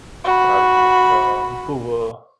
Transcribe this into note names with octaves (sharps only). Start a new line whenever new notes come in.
F#4 B5